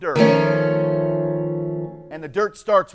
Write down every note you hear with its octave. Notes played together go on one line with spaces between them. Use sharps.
D#3 F3 A3 C#4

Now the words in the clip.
dirt. And the dirt starts